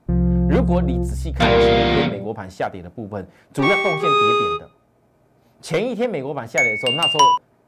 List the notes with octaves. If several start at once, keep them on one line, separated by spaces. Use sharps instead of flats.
C2 F3
E2 A#2 G3 A#3 F4
G4 C#6
G#4 D#6
C#7
F7
F7
B5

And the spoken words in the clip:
如果你仔细看前一天美国盘下跌的部分，主要贡献跌点的，前一天美国版下来的时候，那时候